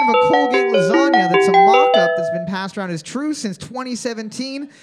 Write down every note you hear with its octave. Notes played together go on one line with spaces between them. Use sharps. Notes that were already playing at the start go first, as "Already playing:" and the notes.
Already playing: A5
B4
F#5
G4
C#5
E4
F#5
G4
G5
B4
E5